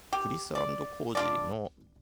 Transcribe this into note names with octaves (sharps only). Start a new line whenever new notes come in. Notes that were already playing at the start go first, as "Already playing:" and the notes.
G4
D5
D4 F4 D5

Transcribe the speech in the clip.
クリスコージーの